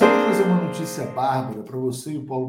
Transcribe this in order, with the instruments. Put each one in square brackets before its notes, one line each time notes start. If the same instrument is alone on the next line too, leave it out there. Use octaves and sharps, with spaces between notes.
[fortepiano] A#3 C4 D4 G#4 C5